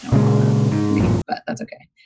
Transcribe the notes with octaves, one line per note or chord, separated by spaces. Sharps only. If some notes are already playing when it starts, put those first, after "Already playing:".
A#2 C#3 G#3
G#2
A1 F#2 A#2